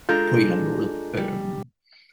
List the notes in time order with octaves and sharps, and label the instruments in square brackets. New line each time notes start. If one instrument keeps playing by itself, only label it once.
[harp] G#3 D4 A#5 [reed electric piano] F4 A4 G6
[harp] G3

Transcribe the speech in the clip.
på en eller anden måde. Øhm,